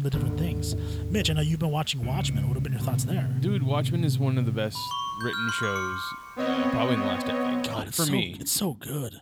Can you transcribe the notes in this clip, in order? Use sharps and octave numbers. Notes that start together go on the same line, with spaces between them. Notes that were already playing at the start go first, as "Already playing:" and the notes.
G#1 D#2 D3
C#2 G#2 B2
A2 C3 D#3 B3
B5
C#6
G6
F6
C6
D6
C#7
B3 C4 C#5 D#5